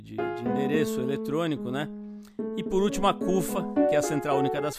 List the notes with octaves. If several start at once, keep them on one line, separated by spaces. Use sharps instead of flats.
F4 G#4
G#3 B3
A3
G#3
A3
A3
C#4
G#3 B3
A3 C#4
G#3 B3
D4 F#4
F4 G#4
F#4 A4
G#4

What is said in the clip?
de, de endereço eletrônico, né? E por último, a CUFA, que é a Central Única das